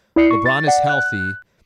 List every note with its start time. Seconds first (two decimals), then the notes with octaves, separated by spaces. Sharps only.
0.16 E4 D5 C7 C#7
0.31 C#6
0.46 A6
0.67 D5 F#5
0.89 F#6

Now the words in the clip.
LeBron is healthy,